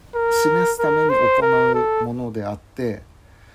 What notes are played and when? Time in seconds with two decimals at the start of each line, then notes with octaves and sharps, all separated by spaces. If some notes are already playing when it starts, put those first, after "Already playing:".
0.15 A#4
0.79 A#4
1.10 C5
1.42 A#4
1.74 A4